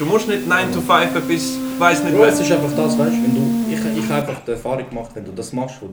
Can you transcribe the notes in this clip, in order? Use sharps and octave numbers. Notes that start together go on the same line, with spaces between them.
B3
C4
D4
A#3
A3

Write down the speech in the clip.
Du musst nicht 9 to 5 bis, weiß nicht Bro, es ist einfach das, weißt du, wenn du, ich, ich habe einfach die Erfahrung gemacht, wenn du das machst, was